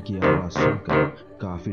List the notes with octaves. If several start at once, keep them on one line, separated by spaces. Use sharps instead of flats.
D2 C3 D#3
D2 C3 D#3
D2 C3 D#3